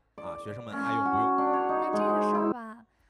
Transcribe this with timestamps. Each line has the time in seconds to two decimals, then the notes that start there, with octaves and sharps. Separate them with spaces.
0.18 D5
0.73 C#4
1.05 F#4
1.38 D4
1.53 C#5
1.69 D#4
1.93 G#3
2.09 C5
2.35 E4